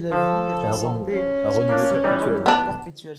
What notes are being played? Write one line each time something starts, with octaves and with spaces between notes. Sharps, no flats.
F3 A4
C#4
A#3 D4
E3 G3 D#4
B3 D4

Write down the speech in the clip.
de la vie, il y a de la santé. un renouveau perpétuel. C'est un renouveau perpétuel,